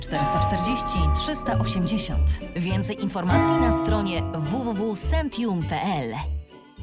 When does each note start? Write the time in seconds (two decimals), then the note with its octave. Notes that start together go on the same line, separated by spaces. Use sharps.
0.15 F#2 A#2 D3 D#3 G#5 D6
1.46 B2 A3 G4 C#5
3.30 C#3 E4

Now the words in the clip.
440 380. Więcej informacji na stronie www.sentium.pl.